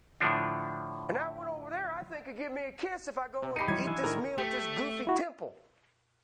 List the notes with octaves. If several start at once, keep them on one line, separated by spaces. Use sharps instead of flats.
A2 D3 F3 D4
C3
D#4 G4 B5 C7 C#7 D#7
E3 F#3 G3 C6 G#6
E3 D4 E4 G#5
A2 D#3 A#4
A3 G4
E4 F#4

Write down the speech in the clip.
And I one over there, I think, could give me a kiss if I go and eat this meal at this goofy temple.